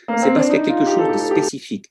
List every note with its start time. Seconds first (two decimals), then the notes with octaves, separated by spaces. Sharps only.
0.08 A#3
0.22 C4
0.36 D4
0.50 D#4
0.68 F4
0.87 G4
0.98 A4
1.09 G4
1.20 A4
1.31 G4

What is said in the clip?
c'est parce qu'il y a quelque chose de spécifique.